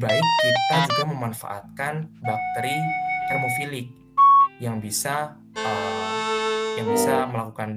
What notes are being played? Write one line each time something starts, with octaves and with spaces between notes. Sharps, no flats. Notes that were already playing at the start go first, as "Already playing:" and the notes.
E5
A#5
D#5
G5
C#3
D5
F#5
C#6
A3 C5
A4
G2 B3 A#4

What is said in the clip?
baik kita juga memanfaatkan bakteri termofilik yang bisa uh, yang bisa melakukan